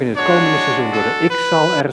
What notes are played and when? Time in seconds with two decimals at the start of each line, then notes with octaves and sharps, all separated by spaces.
0.15 G#3 D4 F#4 C#5
0.91 A4
1.29 B4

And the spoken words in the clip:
in het komende seizoen door de ik zal er